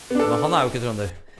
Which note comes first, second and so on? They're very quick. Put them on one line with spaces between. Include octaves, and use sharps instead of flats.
B3 D4 A4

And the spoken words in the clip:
Men han er jo ikke trønder.